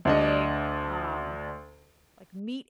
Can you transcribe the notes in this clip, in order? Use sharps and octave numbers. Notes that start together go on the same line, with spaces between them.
D2 D4 D#5